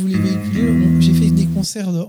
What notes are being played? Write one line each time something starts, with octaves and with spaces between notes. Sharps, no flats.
G#2
E2